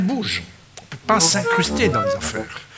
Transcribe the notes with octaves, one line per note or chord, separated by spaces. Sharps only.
E2
E3
B2
A#4
D2
F#2
E5
C#5
D#2
A2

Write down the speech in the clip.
bougent pas s'incruster dans les affaires,